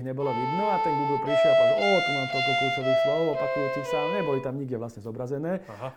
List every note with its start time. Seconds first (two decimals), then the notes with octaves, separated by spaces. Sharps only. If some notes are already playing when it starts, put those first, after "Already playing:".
0.23 A4
1.27 E5
1.80 F5
2.32 F5
2.84 E5
3.36 C5
3.88 B4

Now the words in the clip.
ich nebolo vidno a ten Google prišiel a povedal, o, tu mám toľko kľúčových slov opakujúcich sa, ale neboli tam nikde vlastne zobrazené Aha.